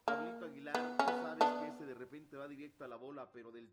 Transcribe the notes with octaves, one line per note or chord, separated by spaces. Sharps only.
A#3
B3
C#4
B3
B3 D4